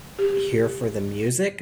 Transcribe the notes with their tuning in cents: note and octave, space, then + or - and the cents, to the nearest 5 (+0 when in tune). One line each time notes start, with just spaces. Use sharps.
G4 +10